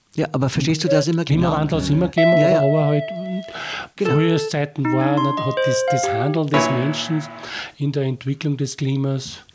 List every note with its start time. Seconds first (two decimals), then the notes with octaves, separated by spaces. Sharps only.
0.22 D#3
0.55 C3 D4
0.69 D#3
0.87 C#5
1.28 F1 C#2
1.70 G1 D2 G2 F#3 C#4
2.18 E5
4.05 A4
4.85 D#4
5.01 D4
5.17 C6
5.37 D#5
5.57 C5
5.88 F5
6.03 G4
6.54 G#1 A#2 E4 B4 C#5 G#5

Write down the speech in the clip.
Ja, aber verstehst du das immer genau? Klimawandel hat es immer gegeben, ja, ja. aber halt genau. Frühjahrszeiten war, hat das, das Handeln des Menschen in der Entwicklung des Klimas